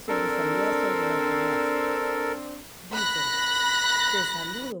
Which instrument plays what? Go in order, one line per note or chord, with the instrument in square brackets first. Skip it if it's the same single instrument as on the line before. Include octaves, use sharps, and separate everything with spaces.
[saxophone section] C4 D4 [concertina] A4 A#4
[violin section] B5 F#6 A#6